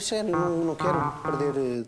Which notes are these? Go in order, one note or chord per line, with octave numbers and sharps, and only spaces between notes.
D#3
D#3
D3
C#3
D3
D#3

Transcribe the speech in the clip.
sério, não, não quero perder eh,